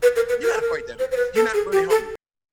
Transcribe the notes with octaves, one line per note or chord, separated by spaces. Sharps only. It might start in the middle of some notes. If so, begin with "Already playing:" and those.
B4
A#4
B4
A#4
A4
A#4
C5
C5
B4
A4
G#4
G4
A4